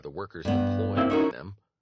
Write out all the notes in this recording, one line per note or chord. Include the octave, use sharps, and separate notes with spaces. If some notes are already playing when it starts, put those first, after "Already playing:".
G2 B3
A#3 C4 E4
C#4 D#4 E4 F#4 A#4 C#6